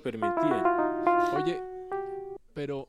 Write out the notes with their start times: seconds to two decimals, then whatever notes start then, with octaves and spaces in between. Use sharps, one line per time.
0.22 F4
0.37 E4
0.51 F#4
0.65 F4
0.79 D#4
1.07 F4
1.36 F#4
1.92 G4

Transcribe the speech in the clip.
permitían. Oye, pero